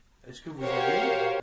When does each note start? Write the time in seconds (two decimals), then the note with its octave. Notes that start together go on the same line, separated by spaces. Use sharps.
0.62 F#4 G4 A#4 C5 C#5 F5